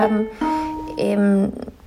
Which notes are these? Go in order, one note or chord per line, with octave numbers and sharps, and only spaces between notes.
A4
D#4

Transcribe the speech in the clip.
haben. Eben